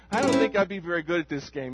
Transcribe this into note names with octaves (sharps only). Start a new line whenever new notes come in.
A3 C4 C#4 E4 G4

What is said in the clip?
I don't think I'd be very good at this game.